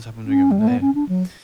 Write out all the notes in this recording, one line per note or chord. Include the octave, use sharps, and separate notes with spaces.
C#4
G3
A3
B3
C#4
D4
F#3